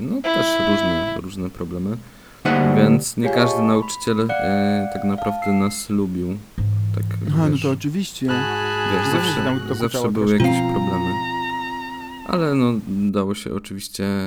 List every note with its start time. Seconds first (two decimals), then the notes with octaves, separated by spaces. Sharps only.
0.24 E4
2.45 D2 G3 A#3 D#4 C5 F#5
3.23 F4 G4 G#4 C#5 F5 G#5
3.35 D#5 G#5 A5 C#6
3.82 B5
4.29 D5 F5 F#5 F#6 C#7
5.18 F5 A5
5.42 E6 C7
6.58 G#2 E3
8.29 G#2 F#4 G#4 G#5 A5 B5 F#6
10.40 B2 F3 C4 F4 F5 A#5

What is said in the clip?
No też różne, różne problemy. Więc nie każdy nauczyciel y, tak naprawdę nas lubił. Tak, Aha, no wiesz, to oczywiście. wiesz zawsze zawsze, zawsze były troszkę. jakieś problemy. Ale no, dało się oczywiście